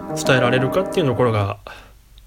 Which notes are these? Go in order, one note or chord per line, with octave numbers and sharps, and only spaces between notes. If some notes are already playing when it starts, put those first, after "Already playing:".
Already playing: F2 G3 D#4
D#3
F2 D#4
G3 D4
D#4
F2